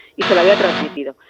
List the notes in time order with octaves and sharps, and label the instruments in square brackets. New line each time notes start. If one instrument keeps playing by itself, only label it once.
[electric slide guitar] F#3 A#3 E4 F#4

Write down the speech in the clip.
y se lo había transmitido.